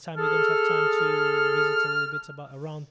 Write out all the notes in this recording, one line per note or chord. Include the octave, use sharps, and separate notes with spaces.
G#4 A4 F6